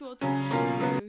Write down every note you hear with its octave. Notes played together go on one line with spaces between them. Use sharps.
C#3 F#3 C#4
B2 F#3 A#3 C#4 F4
C#3 F#3 B3 F#4